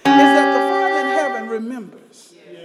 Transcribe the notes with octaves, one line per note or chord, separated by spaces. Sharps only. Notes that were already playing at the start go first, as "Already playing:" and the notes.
C#4 G4